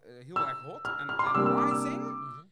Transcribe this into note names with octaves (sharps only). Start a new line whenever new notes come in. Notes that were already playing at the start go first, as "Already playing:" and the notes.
E6
F6
F6
C6
D6
C3 G3 A#3 D4 E6
E6
D6
E6